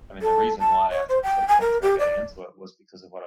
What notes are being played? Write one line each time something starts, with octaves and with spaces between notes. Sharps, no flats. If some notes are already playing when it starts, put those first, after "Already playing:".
A4
A5
C#5
C5
G5
G#5
A#4
G4
D5